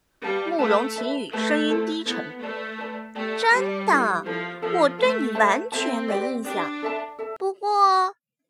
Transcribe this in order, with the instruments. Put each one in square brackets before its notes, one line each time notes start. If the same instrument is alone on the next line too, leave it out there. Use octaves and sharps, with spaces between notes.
[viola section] G3 [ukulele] B4 F5 A5
[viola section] A3 [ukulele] B4 F5 A5
[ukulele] B4 E5 A5
[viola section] A3 [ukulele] B4 E5 A5
[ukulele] E4 A4 C5
[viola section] B3 [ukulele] E4 A4 C5
[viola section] A3 [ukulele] B4 D5 A5
[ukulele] B4 D5 A5
[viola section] A3 [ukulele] G4 D5 A5
[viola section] G3 [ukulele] G4 D5 A5
[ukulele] E4 A4 C5
[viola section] F3 [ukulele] E4 A4 C5
[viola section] F3 [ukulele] A4 E5 A5
[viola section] A3 [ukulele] A4 E5 A5
[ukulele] A4 C5 E5 A5
[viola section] C4 [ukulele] A4 C5 E5 A5
[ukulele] G4 B4 D5
[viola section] D4 [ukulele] G4 B4 D5
[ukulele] A4 E5 A5
A4 E5 A5